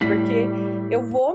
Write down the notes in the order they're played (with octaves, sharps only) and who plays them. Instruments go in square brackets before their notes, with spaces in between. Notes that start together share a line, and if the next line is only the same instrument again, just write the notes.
[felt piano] A2 B6 [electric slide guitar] G3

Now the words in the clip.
porque eu vou,